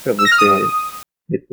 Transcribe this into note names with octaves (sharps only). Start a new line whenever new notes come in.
E6
A#6
F6
D#6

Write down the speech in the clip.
Pra você É.